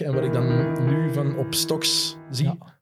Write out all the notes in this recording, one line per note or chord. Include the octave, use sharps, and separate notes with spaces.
D#3
E3
D#3
E3
D#3
E3
D#3
E3